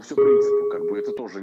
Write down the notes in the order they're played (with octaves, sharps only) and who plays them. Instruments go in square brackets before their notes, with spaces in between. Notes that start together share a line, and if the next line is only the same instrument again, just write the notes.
[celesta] G#4